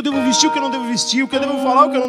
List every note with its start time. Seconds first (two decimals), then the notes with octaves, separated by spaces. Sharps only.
0.12 D#4 A#4 D#5
1.32 C4 C#4